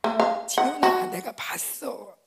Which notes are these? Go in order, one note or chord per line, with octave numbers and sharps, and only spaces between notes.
A3
F5
F#5
F#4